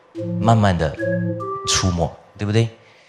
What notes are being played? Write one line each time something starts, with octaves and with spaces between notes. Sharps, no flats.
A2 F3
A2 F3 C#5
G4